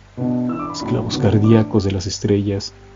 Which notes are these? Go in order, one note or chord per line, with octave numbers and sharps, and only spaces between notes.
B2 B3 D4
E3 D4 E6
D6
B5
A2 F#3 D4 B5
D3 F#3 B3 D4
A2 E3 D4 D6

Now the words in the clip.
Esclavos cardíacos de las estrellas,